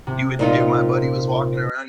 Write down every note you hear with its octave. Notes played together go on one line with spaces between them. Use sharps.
C3
A#2 D#4 F4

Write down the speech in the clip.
you would, they, my buddy was walking around.